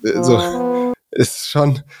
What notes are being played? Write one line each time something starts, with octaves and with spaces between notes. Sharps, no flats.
F3
B3